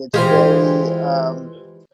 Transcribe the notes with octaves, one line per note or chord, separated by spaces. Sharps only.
E3 G#3 F4 G4 G#4 C5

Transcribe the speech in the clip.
It's very um